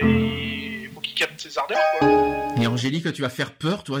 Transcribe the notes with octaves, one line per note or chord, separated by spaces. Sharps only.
F2 C3 A3
D#5 G5 G#6 C#7 D#7
C#2 D4 G#4 G#5 D#7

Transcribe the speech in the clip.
il faut qu'il calme ses ardeurs, quoi. Et Angélique, tu vas faire peur, toi.